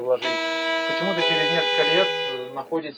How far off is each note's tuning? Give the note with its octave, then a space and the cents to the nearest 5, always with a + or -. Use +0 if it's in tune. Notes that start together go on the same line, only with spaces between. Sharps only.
E4 -15 A#4 +35
G#4 -30 B4 +0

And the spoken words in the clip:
вложить, почему-то через несколько лет э, находит